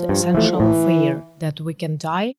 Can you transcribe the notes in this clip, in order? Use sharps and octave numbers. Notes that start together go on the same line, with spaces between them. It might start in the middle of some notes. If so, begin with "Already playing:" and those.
Already playing: F3
G2
E3 A3
D3
A2 E3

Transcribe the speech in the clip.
essential fear that we can die.